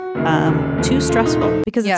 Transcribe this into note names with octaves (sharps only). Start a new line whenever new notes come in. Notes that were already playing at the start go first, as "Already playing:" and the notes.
Already playing: F#4
F#1 F#2 D#3 A#3
F1 D#2 C#3 A3 A4
D#2 C#3 F3 A3
C2 A#2 A3 F4
D#4
F3 A3 D#4